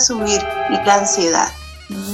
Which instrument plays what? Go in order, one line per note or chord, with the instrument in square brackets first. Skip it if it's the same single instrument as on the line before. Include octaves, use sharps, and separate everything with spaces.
[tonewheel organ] G4 E5 [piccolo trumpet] G#4 [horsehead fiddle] G5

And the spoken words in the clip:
subir la ansiedad.